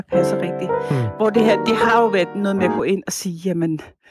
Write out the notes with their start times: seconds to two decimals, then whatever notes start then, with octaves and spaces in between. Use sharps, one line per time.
0.12 D3 G3 C4 E4 A4 C5
0.69 A#4
0.73 B4
1.35 D#3 G3 A#3 D4 F#4 B4
1.50 A#4
1.66 A4
1.81 A#4
2.57 A2 F#3 A#3 D#4 G#4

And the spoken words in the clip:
passer rigtigt. Mm. Hvor det her, det har jo været noget med at gå ind og sige, jamen,